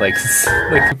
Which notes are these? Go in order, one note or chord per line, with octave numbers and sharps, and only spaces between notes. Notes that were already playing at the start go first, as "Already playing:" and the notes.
Already playing: G#6 A#6
G6 A6
G#6 A#6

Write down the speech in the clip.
like like